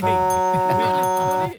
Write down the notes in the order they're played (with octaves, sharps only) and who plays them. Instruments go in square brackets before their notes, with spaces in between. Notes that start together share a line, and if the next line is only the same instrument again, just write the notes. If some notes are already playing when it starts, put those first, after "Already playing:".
[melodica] F#3